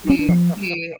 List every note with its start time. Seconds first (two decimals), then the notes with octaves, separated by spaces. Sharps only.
0.09 C#4
0.19 D4
0.29 F3